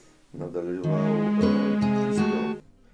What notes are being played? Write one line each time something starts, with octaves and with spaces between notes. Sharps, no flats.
D#3 G#3
B3 C#4 B4
C3 G#4
A3 F#4 G4